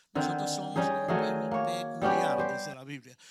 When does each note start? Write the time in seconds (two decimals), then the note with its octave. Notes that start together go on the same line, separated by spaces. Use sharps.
0.15 D3 D#3 C4
0.76 G3 C#4 D#4 G#4
1.08 D#3 F#3 A3 G#4
1.51 A#3 C#5
2.02 G3 B3 C#4 G4
2.38 G4 C5